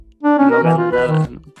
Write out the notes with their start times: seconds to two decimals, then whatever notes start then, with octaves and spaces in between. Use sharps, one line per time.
0.23 D4
0.38 C#4
0.50 A#4
0.64 E3
0.78 F4
0.92 B4
1.08 D#3